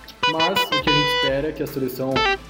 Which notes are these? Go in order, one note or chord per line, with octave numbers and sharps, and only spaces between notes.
B4
B4
B4
C5
B4
A4
G4